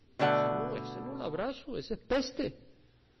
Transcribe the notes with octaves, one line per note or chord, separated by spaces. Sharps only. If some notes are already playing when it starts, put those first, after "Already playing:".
B2 D3 A3 D5 F#5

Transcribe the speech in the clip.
ese no, ese no lo abrazo, ese es peste.